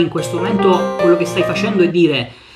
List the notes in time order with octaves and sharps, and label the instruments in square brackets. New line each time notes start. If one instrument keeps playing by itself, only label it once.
[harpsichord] A#2 [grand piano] C5
[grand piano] A#4
[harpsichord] C2
[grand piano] G4
[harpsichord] C4
[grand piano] C5
[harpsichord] F3 [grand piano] D5
[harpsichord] A#2
[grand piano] D#5
[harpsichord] C2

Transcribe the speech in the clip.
in questo momento quello che stai facendo è dire